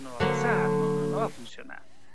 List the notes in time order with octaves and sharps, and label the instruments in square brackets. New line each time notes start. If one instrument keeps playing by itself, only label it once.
[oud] D3 F#3 A#3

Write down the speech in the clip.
no va a pasar, no, no, no va a funcionar.